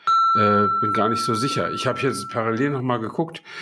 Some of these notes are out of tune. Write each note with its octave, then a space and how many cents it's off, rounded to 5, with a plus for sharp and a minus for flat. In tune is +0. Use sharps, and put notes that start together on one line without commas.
E6 +30